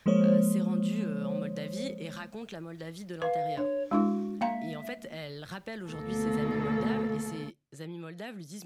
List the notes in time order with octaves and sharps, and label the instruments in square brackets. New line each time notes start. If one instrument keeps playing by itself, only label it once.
[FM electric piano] F3 G#3 A#3 C5 C#5
[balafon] B4 [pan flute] F5
[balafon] D4 [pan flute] C#5
[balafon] G#3 D4 E4 [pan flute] F#4
[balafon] A#3 F5 A#5 [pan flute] E5
[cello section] D2 B2 A#3 A4